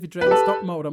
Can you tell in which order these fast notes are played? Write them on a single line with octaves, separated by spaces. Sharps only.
B4 G4 A4